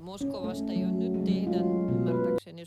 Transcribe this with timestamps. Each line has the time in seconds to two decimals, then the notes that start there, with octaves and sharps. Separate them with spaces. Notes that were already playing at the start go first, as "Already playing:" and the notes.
0.21 C#4
0.44 A3
0.75 F#3
1.14 G#3
1.28 F#3
1.47 F4
1.88 B2
2.08 B4